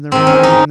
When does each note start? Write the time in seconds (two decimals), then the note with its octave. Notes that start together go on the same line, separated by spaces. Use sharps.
0.11 G#2 D#3 C4
0.27 C#4
0.43 D#4